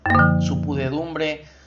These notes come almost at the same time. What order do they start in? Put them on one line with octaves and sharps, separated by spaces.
F#2 A#3 D3 F3